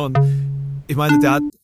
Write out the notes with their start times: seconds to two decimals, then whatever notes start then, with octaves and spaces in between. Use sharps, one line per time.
0.15 C#3
1.09 D4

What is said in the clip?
Und ich meine, der hat